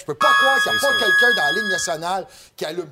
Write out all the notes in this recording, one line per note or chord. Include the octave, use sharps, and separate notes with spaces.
C#6 D#6 E6 G#6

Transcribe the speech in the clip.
Je peux pas croire qu'il n'y a pas quelqu'un dans la Ligue nationale qui allume